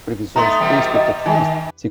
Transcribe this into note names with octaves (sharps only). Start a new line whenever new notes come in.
A3 B3 D#4 A#5 C6
B2 E3 G3
D#5
D#3 D#4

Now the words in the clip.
previsões e expectativas se